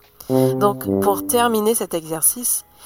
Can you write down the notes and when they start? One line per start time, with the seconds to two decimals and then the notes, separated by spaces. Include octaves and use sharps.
0.29 C3
0.85 G2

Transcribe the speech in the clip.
Donc, pour terminer cet exercice,